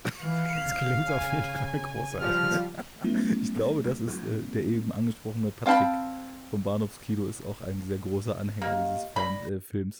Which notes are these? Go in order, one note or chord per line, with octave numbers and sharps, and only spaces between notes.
E3 F5
C#3
G#5
F3 G3 F6
F#3 G3 A3 B3 C#4 E4
C4 F5 G5 A5 B5
A#3 G4 D#5 F5
D5 B5 A#6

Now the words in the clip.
das klingt auf jeden Fall großartig. Ich glaube, das ist äh, der eben angesprochene Patrick vom Bahnhofskino ist auch ein sehr großer Anhänger dieses Fan äh, Films.